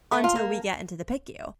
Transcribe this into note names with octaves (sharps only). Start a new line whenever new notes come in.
A3
F4
A#3